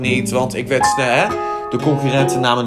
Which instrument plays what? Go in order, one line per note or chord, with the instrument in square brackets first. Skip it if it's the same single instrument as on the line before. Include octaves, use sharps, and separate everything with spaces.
[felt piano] A1 G3
G#5 C6 A6
[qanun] F4 G#4 E5 [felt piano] D#6
[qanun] C#3 G#4
[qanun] F#3 B3 [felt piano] F4